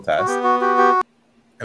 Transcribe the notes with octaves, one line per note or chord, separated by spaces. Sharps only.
F#4
B3 G4
F#4
F#4 G4
G4